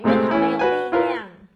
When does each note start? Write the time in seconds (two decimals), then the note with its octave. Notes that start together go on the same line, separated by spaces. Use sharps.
0.04 A2 C3 G#3 A3 C4
0.31 E3 A3 C#4 E4
0.59 F#4 B4 G#5
0.92 E4 F4 A#4 B4